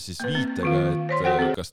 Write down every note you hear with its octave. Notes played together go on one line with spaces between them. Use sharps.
A#3 B4
C4
D#3 F4 F5
C5 C#5 C6
F#4 A4 C5 F#5 G5
C4 G#4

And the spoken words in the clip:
siis viitega, et äh, kas